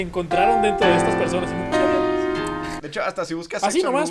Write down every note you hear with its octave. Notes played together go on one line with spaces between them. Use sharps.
F4 G4
F2 A2 F3 D5 F#5 A5 G#6 F#7
D#4 F4 F#4 D#5
E2 A5 C6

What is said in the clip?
encontraron dentro de estas personas y me puse a ver. sí. De hecho, hasta si buscas sexo en.